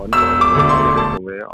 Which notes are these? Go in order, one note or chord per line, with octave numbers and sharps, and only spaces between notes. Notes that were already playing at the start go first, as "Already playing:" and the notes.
E1 E6
D6
D2 D3 D6
C6
A5